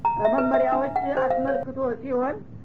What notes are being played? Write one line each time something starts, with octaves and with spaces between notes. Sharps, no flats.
A#5
E5
B4
E5
D4
F#5
C5
F5
C#5